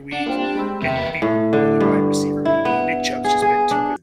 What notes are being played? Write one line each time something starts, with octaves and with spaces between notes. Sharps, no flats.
D4 F#5
G3 A#3 C4 F4
G#3 C4 B5 E6
E2 C3 D#3 E5 C#7
A#3 B4
A2
D3
G2
E4
B3
G#4
G#4
D4